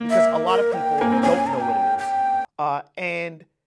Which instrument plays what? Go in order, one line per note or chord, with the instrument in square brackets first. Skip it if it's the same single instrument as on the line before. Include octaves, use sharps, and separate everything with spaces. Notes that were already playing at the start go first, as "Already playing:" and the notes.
Already playing: [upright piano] A#3
[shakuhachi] E5
A#4
G5
[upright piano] A#3 [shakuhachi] G#5
[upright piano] C4
[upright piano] C#4 [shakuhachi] G#5
[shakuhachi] A#5
G#5
G5
G5